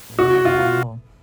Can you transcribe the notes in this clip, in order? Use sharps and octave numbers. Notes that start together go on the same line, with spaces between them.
F#4
F4